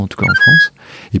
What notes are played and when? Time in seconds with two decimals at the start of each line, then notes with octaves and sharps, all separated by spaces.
0.23 C#7
0.28 F6
0.34 G6
0.40 G#6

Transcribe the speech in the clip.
en tout cas en France. Et